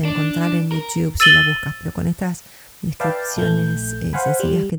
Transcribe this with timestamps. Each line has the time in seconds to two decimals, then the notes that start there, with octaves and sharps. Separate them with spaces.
0.05 D4
0.72 A#4
1.20 E6 A6 D#7 F#7 G7
3.00 B4 D5 E5 F5 G5 A5
3.36 A#1 A3 G6
4.13 C5 F5 F#5 G#5 B5
4.40 G3